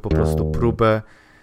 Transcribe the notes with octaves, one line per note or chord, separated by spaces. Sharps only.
D#2